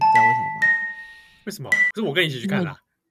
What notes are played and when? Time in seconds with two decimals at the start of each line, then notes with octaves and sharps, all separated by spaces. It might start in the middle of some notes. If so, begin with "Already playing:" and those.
0.01 A5
0.15 B6
0.62 A#6
1.72 B6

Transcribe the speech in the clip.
你知道为什么吗？为什么？不是我跟你一起去看的，